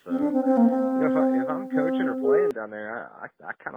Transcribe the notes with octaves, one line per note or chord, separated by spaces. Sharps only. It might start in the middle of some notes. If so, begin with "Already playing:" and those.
C4
D4
C4
C4
A#3
C4
C4
G#4